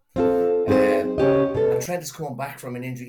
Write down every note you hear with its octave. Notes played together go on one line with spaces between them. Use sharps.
C4 F4 A4
C4 D#4 G#4 B4 C5
C#3 C#4 G4 D#5
B2 A4